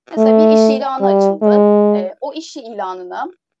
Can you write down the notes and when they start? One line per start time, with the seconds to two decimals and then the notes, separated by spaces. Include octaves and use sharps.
0.18 A3
1.01 G3
1.42 G#3